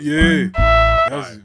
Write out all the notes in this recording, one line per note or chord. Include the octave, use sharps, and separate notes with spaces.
F#3
A1 E5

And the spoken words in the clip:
Yeah, that's Fire.